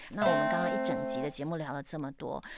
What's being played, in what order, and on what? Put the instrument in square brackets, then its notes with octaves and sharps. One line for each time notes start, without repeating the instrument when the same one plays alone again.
[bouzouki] A3 C4